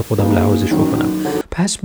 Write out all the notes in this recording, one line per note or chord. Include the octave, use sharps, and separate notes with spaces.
F3 A#3 D#4 G#4 B4
F#2 D#3 F#3
D3 F#3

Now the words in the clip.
خودم لحاظش بکنم. پس